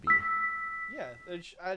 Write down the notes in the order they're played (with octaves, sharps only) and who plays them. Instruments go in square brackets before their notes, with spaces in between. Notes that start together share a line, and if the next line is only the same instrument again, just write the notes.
[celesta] E6 B6